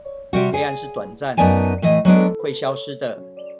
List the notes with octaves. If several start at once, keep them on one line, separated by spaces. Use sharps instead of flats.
C3 G3 F#4
G#4
F#2 B3 D#4 D5 G#5 A5
A2 E3 D#5
F#3 G#3 B3 D4